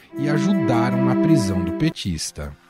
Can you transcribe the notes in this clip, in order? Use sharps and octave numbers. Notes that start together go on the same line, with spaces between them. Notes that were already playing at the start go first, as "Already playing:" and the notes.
G3 E4